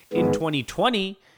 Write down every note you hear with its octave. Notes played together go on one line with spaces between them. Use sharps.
G#2 D#3 G#3 B3